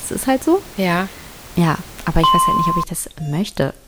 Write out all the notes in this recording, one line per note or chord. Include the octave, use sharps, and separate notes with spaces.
C6